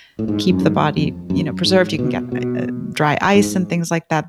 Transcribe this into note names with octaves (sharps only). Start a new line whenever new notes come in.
A2
G#2
F#2
G#2
F2
F#2
G#2
A2
B2
B2
G#2